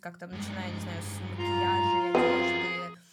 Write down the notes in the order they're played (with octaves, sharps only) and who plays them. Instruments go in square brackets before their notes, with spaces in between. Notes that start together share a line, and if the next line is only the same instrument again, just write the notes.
[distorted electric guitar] G2 G#3
[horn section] F4 [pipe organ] A#5
[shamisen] C4 B4 [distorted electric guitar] F#4 A#4 [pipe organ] G#4